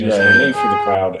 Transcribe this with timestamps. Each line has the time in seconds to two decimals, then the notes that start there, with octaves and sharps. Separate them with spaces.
0.19 G6
0.55 G#4